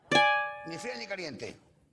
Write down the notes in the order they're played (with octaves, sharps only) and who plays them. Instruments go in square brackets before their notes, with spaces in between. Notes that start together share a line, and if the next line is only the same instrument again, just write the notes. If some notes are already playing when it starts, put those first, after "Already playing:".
[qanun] D5 G#5